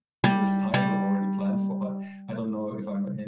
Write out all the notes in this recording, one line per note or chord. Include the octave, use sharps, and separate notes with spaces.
G3
G3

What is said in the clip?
with this title already planned for, but I don't know if I'm